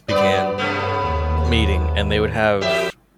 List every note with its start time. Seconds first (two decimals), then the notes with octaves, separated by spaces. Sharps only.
0.08 G2 B3 B4 D5
0.58 C3 A3 B3
1.03 D#2
2.61 F2 G4 E5